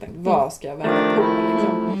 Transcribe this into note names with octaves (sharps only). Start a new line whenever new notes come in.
D#3 F3 A3 D4
E4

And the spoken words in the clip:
tänkt. Vad ska jag väva på liksom? Mm.